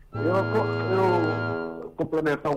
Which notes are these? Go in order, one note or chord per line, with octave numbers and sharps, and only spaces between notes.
E2 A2 G#4 F6